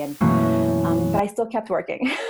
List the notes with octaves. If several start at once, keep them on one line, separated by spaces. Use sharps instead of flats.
F#2 B2 E3 A3 A#3 C#4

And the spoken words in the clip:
And um, but I still kept working